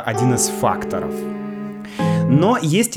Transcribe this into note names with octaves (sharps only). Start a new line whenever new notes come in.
D3 G#3 F#4 G4 A4
G#2 E3 C5 G#5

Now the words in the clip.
один из факторов. Но есть